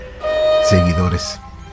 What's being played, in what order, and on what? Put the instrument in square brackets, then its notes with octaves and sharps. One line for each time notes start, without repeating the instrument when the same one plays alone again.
[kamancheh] D#5